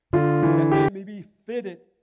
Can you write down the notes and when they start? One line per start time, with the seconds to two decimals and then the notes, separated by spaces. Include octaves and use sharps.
0.13 D3 F4
0.43 E3
0.72 G4